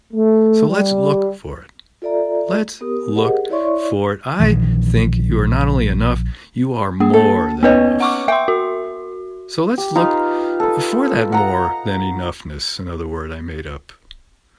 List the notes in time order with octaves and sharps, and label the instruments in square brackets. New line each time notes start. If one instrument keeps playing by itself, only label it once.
[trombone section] A3
G3
[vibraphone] F4 A4 D5 E5 A#5
B3 G4 A#4 D#6
G4 G#4 A#4 C5 D#5 F#5
E4 C#5 D5 E5 C6 C#6
[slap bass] A#1 D#3 E3
[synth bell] A#3 [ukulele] G#4
[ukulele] A4
[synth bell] B3 B4 [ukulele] C#4 C#5 D#5
[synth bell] F#5 C#6 D6
[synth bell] E5 C6 [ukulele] G5
[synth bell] F#4
[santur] G4
D#4 F4 B4 F5
A4 B4
F#5 A#5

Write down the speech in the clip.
So let's look for it. Let's look for it. I think you are not only enough, you are more than enough. So let's look for that more than enoughness, another word I made up.